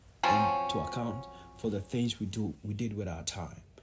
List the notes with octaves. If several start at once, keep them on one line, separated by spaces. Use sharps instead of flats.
F3 F#3 C4 C#4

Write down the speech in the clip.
and to account for the things we do we did with our time.